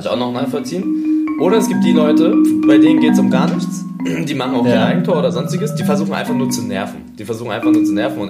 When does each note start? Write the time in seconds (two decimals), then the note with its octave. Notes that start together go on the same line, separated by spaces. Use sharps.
0.14 B3
0.37 C4
0.59 D4
0.83 D#4
1.05 D#4
1.28 D4
1.39 C4
1.50 B3
1.73 G3
1.84 B3
1.95 D4
2.07 D#4
2.18 F4
2.33 D#4
2.63 D#4
2.75 D#4
2.87 C4
2.98 B3
3.08 G3
3.32 F3
3.54 D4
4.00 C4
4.45 C4
4.56 B3
4.68 G3
4.79 F3
4.90 D#3
5.13 F3
5.35 D#3
5.47 D3
5.58 D#3
5.70 D#3
5.81 G3
6.27 B3
6.50 D4
7.63 D#4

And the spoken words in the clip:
ich auch noch nachvollziehen. Oder es gibt die Leute, bei denen geht es um gar nichts, die machen auch ja. kein Eigentor oder sonstiges, die versuchen einfach nur zu nerven. Die versuchen einfach nur zu nerven und